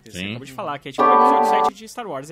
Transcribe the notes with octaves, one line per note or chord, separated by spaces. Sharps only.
D3 B3 G4 C#5